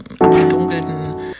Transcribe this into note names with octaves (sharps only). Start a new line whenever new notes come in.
F#2 E3 A3 D#4 F#4 A4